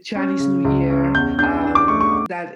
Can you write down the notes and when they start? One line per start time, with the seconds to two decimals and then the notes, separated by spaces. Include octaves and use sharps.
0.16 C#4
0.40 C#3
0.65 C#2
0.90 C#4
1.14 E2 G6
1.38 D4 G6
1.64 D4
1.75 D6
1.88 A3 C#6
2.01 C#6